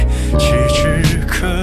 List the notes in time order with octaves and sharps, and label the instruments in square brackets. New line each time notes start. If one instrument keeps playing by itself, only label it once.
[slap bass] D2 [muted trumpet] D5